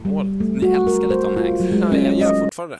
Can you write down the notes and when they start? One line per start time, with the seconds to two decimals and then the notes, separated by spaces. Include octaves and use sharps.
0.05 G3
0.40 A3
0.62 F#4
0.87 A#4
1.11 C5
1.37 F4
1.60 F#3
1.72 G#3
1.92 C#4
2.21 D#5